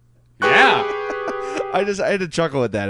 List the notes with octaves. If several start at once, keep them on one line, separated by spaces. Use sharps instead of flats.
G4 G#4 B4 G5 C#6 F#6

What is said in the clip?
yeah. I just I had to chuckle at that.